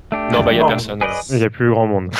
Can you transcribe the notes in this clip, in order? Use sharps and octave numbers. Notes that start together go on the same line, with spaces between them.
A3 D4 G4
G#4 B4 D5 D#5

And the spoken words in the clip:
Non, bah, il y a Non. personne alors. Il n'y a plus grand monde.